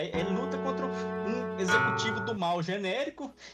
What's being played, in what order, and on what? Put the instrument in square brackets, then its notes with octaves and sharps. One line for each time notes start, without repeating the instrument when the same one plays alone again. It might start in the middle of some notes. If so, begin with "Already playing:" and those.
[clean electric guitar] F#2 [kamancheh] A3
[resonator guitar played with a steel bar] A2 C3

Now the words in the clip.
Ele luta contra um executivo do mal genérico